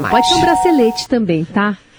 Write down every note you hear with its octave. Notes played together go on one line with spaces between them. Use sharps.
F#5 A#5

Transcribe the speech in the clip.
Mais. Pode ter um bracelete também, tá?